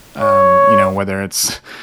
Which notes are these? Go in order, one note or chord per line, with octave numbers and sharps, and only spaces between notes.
C#5